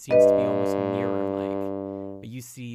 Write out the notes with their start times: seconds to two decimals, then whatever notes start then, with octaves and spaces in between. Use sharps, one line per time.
0.11 G2 B4 D#5